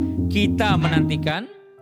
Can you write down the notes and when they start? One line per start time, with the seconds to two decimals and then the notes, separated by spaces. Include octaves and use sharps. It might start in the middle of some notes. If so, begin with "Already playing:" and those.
Already playing: F2 D#4
0.17 F2
0.43 F2
0.70 D#3
0.96 D#4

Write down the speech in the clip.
kita menantikan